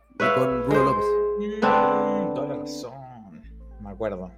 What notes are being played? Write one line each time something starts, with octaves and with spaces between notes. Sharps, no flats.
B4 C#5 E5 F5
G#3 C5
D3 B3 C4 D4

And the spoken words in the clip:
y con Bruno López. Mm, toda la razón me acuerdo.